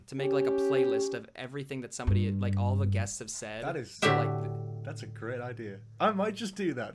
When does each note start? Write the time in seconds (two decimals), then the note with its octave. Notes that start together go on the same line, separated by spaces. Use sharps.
0.20 C#4 G4
2.07 G2
4.02 A2 D3 F#4 G4 E5 G5